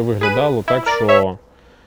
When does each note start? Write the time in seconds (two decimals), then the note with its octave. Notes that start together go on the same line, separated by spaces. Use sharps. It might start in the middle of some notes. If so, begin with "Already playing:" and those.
0.21 G#4 B4 D#7
0.68 E4
0.86 A#4 D5
1.09 C#5 E5